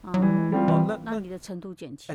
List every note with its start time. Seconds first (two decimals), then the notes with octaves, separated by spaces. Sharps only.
0.14 F#3
0.22 E3 G3
0.38 G#3
0.52 F3 G3 C4 F4
0.68 E3